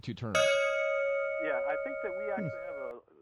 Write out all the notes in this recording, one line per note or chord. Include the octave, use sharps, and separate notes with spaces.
C#5 D#5 D#6 F6 C#7